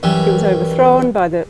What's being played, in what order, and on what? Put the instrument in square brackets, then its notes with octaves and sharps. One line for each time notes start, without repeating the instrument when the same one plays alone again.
[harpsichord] F#2 E3 G3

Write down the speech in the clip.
he was overthrown by the